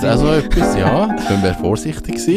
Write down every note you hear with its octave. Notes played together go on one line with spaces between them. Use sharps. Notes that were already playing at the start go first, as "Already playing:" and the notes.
Already playing: G5 A5
G#3 B3 D4 F#4
G#3 B3 D4 F#4 F5 G5
G5 A5
A#3 D#4 G4 F#5 G#5
F5 G5
F5 G5
A#3 D#4 G4
A#3 D4 F4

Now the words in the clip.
Das ist also etwas, ja. Da müssen wir vorsichtig sein.